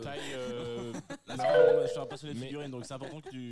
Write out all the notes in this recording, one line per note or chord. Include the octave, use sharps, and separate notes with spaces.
A#4 B4 D5 E5 F#5